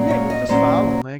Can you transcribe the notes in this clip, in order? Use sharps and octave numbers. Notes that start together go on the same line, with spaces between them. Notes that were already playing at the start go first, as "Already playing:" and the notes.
Already playing: A#2 F#3 A#3 C#4
C#5
D#5
A#2 F#3 A#3 C#4 C5